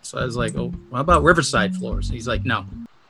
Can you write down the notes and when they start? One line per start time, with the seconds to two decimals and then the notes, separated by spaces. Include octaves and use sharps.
0.21 D#3
0.39 E3
0.57 F3
0.73 F4
1.09 D2
1.31 C#3
1.56 F#3
1.92 F#1
2.09 D#2
2.34 G2
2.72 A#3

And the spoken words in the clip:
So I was like, oh, how about Riverside floors? He's like, no,